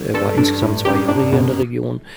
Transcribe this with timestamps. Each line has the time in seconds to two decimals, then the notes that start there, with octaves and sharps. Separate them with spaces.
0.14 G2 A4
0.38 D4
0.62 A2
0.85 F#2 G4
1.08 G2 D4
1.31 F#2 B2